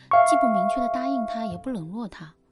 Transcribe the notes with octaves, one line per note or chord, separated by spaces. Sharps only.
E5 F5 C#6